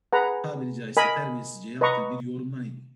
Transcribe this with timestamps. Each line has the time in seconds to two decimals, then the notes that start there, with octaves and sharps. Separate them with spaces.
0.13 G#4 B4 F#5 A#5
0.97 A#4 D#5 G#5 B5
1.81 B4 D#5 A#5 C#6